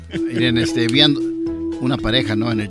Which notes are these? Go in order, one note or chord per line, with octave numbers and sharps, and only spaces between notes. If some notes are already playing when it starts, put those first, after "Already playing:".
E4
D4 E4